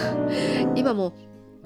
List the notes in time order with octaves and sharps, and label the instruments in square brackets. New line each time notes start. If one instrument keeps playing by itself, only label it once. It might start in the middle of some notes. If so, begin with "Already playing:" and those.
Already playing: [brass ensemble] B2 F#3 A3 [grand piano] D#4
[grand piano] D4
[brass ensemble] D2 C3 E3 A3 [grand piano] C4
[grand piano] B3